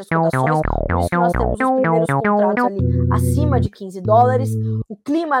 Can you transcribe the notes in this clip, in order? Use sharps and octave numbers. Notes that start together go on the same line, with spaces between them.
E3
C3
D#3
D#1
F2
F3
B1
C4
E3
C#3
G#3
B3
F2 B2
A2